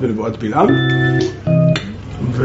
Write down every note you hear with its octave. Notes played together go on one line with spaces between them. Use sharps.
C3 E4 F#4 A6
C3 E3 D#5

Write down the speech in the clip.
בנבואת בלעם,